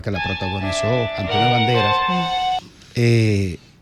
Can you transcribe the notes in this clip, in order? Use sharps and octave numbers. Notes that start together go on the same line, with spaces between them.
G#5 A5
D4 E5
A#4 F#5
C5 A5
F#5